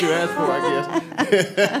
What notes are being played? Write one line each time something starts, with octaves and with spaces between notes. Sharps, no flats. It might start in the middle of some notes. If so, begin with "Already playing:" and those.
G4
C#4
G#4
D4
F4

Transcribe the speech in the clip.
you ask for, I guess.